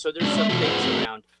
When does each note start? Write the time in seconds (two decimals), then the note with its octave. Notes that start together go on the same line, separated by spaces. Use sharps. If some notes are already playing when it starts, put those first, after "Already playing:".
0.21 F#3 G#3 C#4 D4
0.35 G#3 E5
0.49 B2 E3 F4 F#4 A4
0.64 F4 G#4 B4 C5 F#5
0.82 A3 C4 F#4 G#4 A#4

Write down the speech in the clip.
So there's some things around